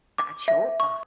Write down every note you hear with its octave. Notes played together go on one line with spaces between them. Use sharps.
D6
E5
C#6